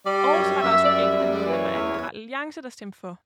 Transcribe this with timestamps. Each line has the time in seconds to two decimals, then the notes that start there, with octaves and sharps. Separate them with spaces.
0.05 G3 D5
0.33 F#2 C#5
0.62 F#2 E5
0.84 D5
0.90 G3 E5
1.11 E5
1.17 F#2
1.31 D5
1.45 E3 B4
1.53 C#5
1.74 E2